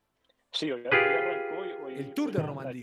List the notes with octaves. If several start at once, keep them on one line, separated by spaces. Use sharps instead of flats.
F4 G4 G#4 B4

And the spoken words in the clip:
Sí, hoy, hoy arrancó. Hoy el Tour de la, Romandía.